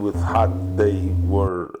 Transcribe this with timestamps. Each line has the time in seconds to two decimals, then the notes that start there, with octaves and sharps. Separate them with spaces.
0.14 F2
0.29 F2
0.43 F#2
0.99 F2